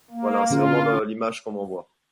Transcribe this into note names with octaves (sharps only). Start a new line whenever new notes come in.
A#3
D3 C#4 F4 G#4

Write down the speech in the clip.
Voilà. C'est vraiment le- l'image qu'on m'envoie.